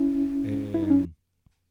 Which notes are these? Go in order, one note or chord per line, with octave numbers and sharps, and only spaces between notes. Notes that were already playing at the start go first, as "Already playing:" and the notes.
Already playing: C#4 E4
E4
D#4
C#4